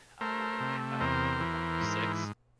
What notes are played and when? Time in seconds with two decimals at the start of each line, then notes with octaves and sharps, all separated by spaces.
0.21 A3 A#4 C5
0.60 C3
1.01 E2 A#4 C5
1.41 E3
1.81 G#2